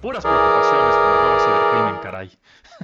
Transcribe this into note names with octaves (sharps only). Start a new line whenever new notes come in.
E3 G#4 A#4 D5